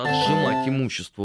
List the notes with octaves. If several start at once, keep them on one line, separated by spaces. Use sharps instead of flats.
D3 C4 A5
G2 B4
C3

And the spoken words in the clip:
отжимать имущество